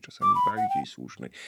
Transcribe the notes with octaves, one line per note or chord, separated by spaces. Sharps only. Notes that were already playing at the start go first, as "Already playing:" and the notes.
D6
B5
F#5
G5